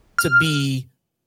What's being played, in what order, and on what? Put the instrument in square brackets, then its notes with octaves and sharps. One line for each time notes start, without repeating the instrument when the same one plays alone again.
[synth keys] F6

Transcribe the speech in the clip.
to be